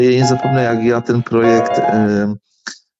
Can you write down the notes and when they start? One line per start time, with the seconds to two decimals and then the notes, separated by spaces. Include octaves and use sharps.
0.22 F5 G#5
0.42 F5 G#5
1.44 C#5 F5
1.57 B4 D#5
1.70 C#5 F5
1.84 F5 G#5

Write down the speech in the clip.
Ja nie zapomnę, jak ja ten projekt e,